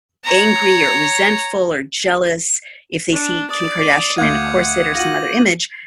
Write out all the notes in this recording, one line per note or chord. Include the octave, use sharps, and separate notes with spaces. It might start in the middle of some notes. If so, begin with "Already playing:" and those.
C#5 A#5
D4
D5 D#6
D6 D#7
D2 F5 F#5 D6 G6 G#6
F4 F#4 A#6 D#7 F#7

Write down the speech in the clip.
angry or resentful or jealous, if they see Kim Kardashian in a corset or some other image,